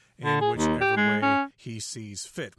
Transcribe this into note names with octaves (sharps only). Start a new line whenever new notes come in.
D3
G#4
D#2
G4
G#3
C#4